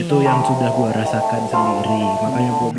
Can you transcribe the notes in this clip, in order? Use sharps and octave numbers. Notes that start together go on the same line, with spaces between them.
G3
A3 G4 A#4
C3
C3
C2
C2
D#3
A3
C2
D2 F4 A4
D2
A3
A3
A3
D3
D3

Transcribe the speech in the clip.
itu yang sudah gua rasakan sendiri makanya gue Yes.